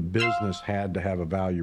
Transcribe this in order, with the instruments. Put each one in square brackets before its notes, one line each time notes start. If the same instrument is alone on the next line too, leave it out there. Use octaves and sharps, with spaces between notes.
[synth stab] F5 C6 E6 F6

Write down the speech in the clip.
business had to have a value